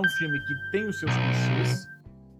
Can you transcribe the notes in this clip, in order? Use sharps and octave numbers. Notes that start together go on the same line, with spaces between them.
G6
B1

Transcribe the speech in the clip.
um filme que tem os seus clichês,